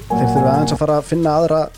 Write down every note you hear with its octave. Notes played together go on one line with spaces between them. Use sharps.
A#2 F#3 A#3 G#5
F#5
G#5